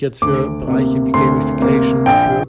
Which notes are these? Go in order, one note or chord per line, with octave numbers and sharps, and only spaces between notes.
D2 D6
C3 A#3
D2 C6
C3 A#3
A#1 G5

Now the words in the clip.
jetzt für Bereiche wie Gamification, für